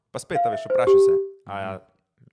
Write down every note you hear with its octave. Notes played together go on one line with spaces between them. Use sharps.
F5
E5
C5
G4